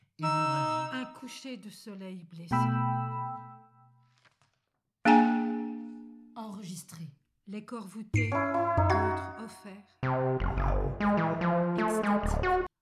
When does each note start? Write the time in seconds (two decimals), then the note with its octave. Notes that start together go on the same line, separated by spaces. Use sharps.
0.23 D#4 E6
2.51 B2 A3 G5 B5 E6
5.05 A#3 D4 G#4 G5 G#5 A#5
8.14 G#2 C7 D7
8.32 C#4 E4
8.54 E4
8.77 F#2 D#4
8.90 F#4 F5 G#6
10.03 C3
10.40 F#1
10.57 G1
11.00 G#3
11.17 E3
11.41 F3
11.78 A3
12.03 G#3
12.23 D1
12.43 F#4